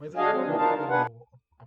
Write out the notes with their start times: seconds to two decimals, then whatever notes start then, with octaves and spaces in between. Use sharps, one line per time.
0.17 D4 F#4 G#4 D#5 F5 G#5
0.32 F#3 C4
0.45 C3 D#3 E3 A#3 D4
0.57 D4 D#4 F4 A#4 F5 A5
0.75 A#4
0.89 B2 D4 G#4 B4 F#5